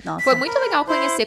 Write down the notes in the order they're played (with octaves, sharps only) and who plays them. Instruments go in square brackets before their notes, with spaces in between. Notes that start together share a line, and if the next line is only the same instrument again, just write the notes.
[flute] B6
[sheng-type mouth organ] A#4 [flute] B5
[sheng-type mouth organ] E4 C5 [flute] C6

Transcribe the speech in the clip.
Nossa. Foi muito legal conhecer.